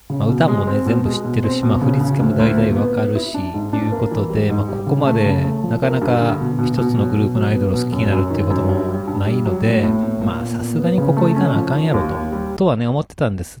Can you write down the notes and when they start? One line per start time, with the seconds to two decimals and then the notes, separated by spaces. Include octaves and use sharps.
0.10 C#3
0.28 B2
0.48 G#3
0.67 C4
0.86 B2
1.06 G#3
1.25 B2
1.44 C4
1.63 B2
1.82 C#3
2.01 C#3
2.20 D2
2.39 D2
2.58 A#2
2.77 B3
2.96 B3
3.15 E4
3.34 D4
3.54 G#2
3.73 D4
3.92 A#3
4.11 E3
4.30 G3
4.49 G#2
4.68 G3
4.87 C#3
5.06 A3
5.26 C#3
5.44 A3
5.64 F3
5.82 A#3
6.01 G2
6.20 D3
6.40 B2
6.59 B2
6.78 B2
6.97 F#3
7.17 B2
7.35 F#3
7.55 B3
7.74 B2
7.92 F#2
8.12 F#2
8.30 D#3
8.50 F#2
8.69 G2
8.88 G3
9.07 G2
9.26 G3
9.45 F#3
9.65 A2
9.83 A2
10.03 A2
10.22 A#2
10.41 A#2
10.60 A#2
10.78 B3
10.98 C#3
11.17 A3
11.36 C#4
11.55 F3
11.74 D#3
11.94 D#2
12.12 D#2
12.32 G3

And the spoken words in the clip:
まあ歌もね、全部知ってるし、まあ振り付けも大体わかるし、いうことで、まあここまでなかなか一つのグループのアイドルを好きになるっていうこともないので、まあさすがにここ行かなあかんやろと。とはね、思ってたんです。